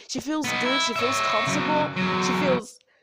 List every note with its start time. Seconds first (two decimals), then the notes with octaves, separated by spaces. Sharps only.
0.44 B3 D#4
0.65 E4
0.96 C#5 E5
1.47 C#3 F#3
1.96 E2 F#3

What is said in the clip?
She feels good, she feels comfortable, she feels